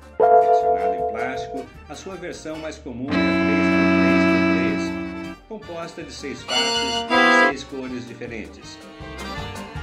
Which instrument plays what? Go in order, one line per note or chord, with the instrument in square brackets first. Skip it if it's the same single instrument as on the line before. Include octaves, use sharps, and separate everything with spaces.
[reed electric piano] A4 B4 E5 F5
[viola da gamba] F#2 E4
[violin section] A#3 F5 F#6
[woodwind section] B3 E4 [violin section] G4 C5 F5